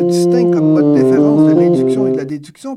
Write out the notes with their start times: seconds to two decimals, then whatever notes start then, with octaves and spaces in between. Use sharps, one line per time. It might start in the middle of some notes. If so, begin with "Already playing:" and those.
Already playing: F3
0.58 D#3
0.77 D3
0.97 C3
1.17 D3
1.36 D#3
1.55 F3
1.75 C3
1.95 C3